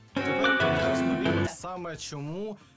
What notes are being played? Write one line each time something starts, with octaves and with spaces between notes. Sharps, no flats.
C4 C#4 F#4 C5
D6 F#6
F2 C#3 E3 B3 B4 E5
A3 C4 F4
G2 D3 E3 F3 E4